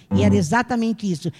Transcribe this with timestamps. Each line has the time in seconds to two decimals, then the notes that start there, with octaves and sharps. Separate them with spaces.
0.11 G2
0.14 B2
0.17 C4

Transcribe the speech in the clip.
E era exatamente isso.